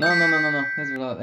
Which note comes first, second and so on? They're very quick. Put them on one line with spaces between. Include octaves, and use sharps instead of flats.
G6 C#7 B6